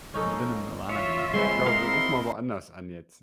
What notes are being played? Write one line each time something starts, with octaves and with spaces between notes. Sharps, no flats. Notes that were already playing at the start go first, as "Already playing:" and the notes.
F3 A#3 C#4 D#4 A4
E3 F4 C#5 E5
G#3 C4 B4 C6
C4 E4 A#4 D#5 F5